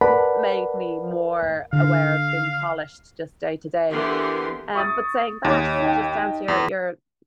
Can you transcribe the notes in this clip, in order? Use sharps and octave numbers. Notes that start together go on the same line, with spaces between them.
A#4 B4 D5 F#5 A5 B5
D3 F5
D3 E3 B3 G4 A#4 C6
C#6 D#6 A6
D#2 D#4 C#5
D#4 G5
E2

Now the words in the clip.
made me more aware of being polished just day to day. Um, but saying that, just to answer your, your